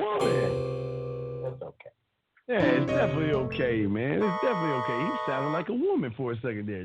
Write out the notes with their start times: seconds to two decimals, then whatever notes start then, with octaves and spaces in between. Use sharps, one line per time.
0.20 C#2 C3 C6
2.60 D3 F3 C4 D4 E4
2.88 F1 C3 C#5 D#5
3.33 F1 A3
3.52 E7
4.21 A4 B4 D#5 C#6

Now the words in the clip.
a woman. That's okay. Yeah, it's definitely okay, man. It's definitely okay. He sounded like a woman for a second there.